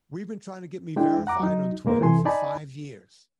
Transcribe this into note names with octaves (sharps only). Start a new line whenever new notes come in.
G#3 D4 E4 G5
F#5 A#5 D6
F#3 D#4
B2 G#3 A#3 A#4 C5
C3 E3 A4 G#5 C6
D#4 D5 G#5 A5 B5